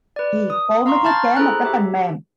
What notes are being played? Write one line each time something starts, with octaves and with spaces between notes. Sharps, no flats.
B4 D5
D#6
F5 A#5 C6 C#6
A5 B5 C#6 F6 G6 A6
E4 G#4 A4 C5 A#5 F#6
G4 E5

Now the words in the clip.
thì cô mới thiết kế một cái phần mềm.